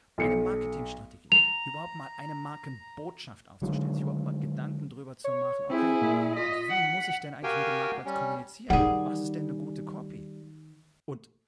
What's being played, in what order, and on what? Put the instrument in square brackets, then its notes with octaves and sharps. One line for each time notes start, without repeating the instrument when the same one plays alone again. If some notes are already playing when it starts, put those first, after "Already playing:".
[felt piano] B1 C#7
[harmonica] A#5 [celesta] F7
[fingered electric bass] D3 D#3 F#3 G#3
[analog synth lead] C#5
[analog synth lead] C4 [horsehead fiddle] E4 G#4
[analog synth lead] A#2
[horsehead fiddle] F4 D#5 [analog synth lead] B6
[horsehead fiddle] F#5
[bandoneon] F#4 G4 A#4 F5 G5 G#5
G3 C#4
[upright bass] D#3 D#4 [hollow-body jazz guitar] G3 G#4 [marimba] F#5